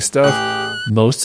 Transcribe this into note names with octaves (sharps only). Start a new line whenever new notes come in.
A1 G4 G#4 F#6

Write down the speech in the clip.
stuff, most